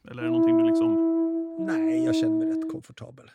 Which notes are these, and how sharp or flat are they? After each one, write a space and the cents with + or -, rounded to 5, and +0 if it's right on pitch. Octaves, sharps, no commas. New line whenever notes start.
E4 -5
E4 -45